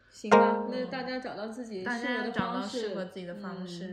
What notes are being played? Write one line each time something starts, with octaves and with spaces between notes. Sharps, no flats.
G#3 A#3 A#4 C5 F5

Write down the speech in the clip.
行吧，那大家找到自己大家找到适合自己的方式。